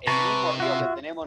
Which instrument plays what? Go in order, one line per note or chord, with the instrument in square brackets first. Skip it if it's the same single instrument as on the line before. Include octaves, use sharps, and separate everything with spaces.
[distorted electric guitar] C3 [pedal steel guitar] B4 A5 A#5 [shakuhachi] C#6
[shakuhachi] F4 [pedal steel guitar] F#4 E5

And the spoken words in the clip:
el mismo río que tenemos